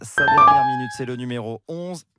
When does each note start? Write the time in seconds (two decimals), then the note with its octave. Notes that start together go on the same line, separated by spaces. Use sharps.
0.18 G6
0.28 A5
0.38 D6
0.48 G#5